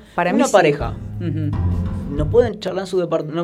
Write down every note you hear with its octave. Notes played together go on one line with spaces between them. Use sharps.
G#2
F2
G#3
F#1
G#2